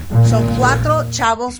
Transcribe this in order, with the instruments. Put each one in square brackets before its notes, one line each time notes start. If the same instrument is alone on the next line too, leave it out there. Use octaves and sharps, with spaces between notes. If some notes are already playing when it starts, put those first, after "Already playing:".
[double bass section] A#2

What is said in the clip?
Son cuatro chavos